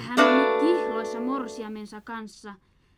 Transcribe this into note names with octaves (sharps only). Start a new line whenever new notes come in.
A3 A#3 D4 F#4 B4